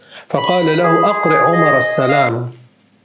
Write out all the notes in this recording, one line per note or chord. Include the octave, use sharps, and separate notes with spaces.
B5
G#4
D#5
F5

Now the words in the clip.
فقال له أقرئ عمر السلام